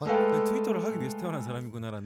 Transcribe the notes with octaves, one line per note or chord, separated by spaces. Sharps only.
G#3 A3 A4 B4 F5 G5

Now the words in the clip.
그냥 트위터를 하기 위해서 태어난 사람이구나라는